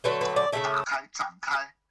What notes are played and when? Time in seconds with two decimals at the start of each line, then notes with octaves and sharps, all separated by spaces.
0.04 D3 F#3 A3 B4
0.21 B4
0.36 D5
0.52 C#3 F#3 A3 E5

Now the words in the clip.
呃打开展开。